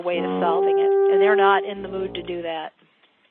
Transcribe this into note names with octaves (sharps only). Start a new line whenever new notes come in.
F#2
G4
A#1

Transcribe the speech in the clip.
way to solving it. And they're not in the mood to do that.